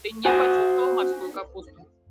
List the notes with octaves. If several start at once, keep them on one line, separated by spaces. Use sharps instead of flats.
F#4 C5 G#5